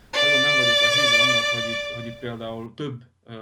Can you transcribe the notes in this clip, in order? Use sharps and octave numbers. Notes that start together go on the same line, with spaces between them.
D5 D6